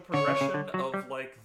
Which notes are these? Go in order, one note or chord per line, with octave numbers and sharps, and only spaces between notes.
D3 C#5
C#3
C#3
D3
F#3
G3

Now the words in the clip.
progression of like